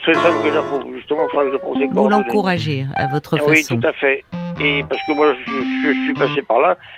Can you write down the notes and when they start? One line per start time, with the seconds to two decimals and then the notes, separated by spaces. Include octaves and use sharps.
0.14 A2 D#3 G#3 D4 E4 F4 C#5
1.18 B4
1.41 C#5
1.75 C4
2.13 G5
2.34 C4
2.57 A2
2.96 G5
4.33 F3
4.57 D#2
4.94 G5
5.48 A#3
5.61 C4
6.17 D3